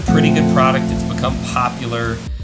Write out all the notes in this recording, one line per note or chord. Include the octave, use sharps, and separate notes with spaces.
A#2 F3 A3 C4 F#5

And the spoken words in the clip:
pretty good product. It's become popular.